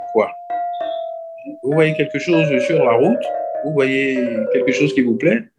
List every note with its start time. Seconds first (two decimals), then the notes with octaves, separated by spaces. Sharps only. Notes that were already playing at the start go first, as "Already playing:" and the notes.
Already playing: F5
0.50 F5
0.81 E5
1.72 D#5
2.33 D5
2.43 C#5
2.54 D5
2.64 C#5
2.73 B4
2.84 A#4
2.94 C#5
3.04 D5
3.15 D#5
3.25 F5
3.34 E5
3.55 D#5
4.16 D5
4.26 C#5
4.36 C5
4.47 B4
4.61 F#4
4.77 G4